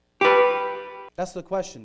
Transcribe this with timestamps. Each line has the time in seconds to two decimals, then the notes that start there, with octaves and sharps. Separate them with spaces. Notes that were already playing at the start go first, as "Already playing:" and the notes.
0.21 G4 B4